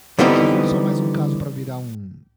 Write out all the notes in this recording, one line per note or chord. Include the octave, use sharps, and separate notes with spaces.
D3 E3 G3 B3 C4 D#4